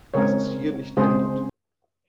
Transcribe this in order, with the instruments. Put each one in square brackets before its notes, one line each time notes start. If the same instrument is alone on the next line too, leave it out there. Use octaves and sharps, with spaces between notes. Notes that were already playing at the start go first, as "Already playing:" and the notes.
[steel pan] C#3 G#3 C4 A#4 C#5
C#3 G#3 C4 G#4 C5